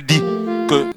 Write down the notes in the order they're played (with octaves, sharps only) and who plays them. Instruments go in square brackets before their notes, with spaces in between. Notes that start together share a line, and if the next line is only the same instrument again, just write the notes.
[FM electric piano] F3 [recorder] G4
[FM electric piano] A#3
A3
[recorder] F4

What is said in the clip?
dit que